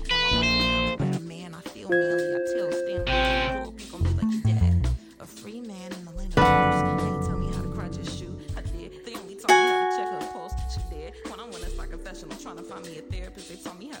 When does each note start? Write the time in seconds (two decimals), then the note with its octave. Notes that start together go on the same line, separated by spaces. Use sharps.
0.11 B4
0.31 A#1 A#2
0.43 C5
1.00 C#3 F3 F#3
1.90 F4 C5 G#6
3.07 C3 C4 C#4 G5
4.01 F1
4.22 A3
4.45 A2
4.61 F2
4.80 B1
6.37 F#1 F2 D3 B4 F#5
9.49 F#4 G#5